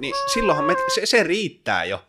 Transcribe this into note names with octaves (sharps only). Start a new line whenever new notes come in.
C#5
C5
C#5
C5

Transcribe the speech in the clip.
niin silloinhan me, se, se riittää jo.